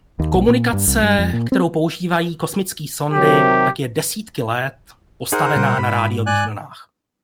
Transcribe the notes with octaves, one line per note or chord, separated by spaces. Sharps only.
D#2
B1
A#2
G2
C2
G2
F2
A#2
C4
C3 D#3 F#3 G4
D#4 G#4 A#4 C5 F#5
A#2 G3
G#2 B5
D5 G#5 F#6